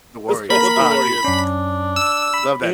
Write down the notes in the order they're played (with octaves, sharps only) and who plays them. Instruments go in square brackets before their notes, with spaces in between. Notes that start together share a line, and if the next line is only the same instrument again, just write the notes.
[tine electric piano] A#3 [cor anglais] A#4 [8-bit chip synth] B5
[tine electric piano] F#2 C#4 [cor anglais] D4
[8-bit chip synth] E6
[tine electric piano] B5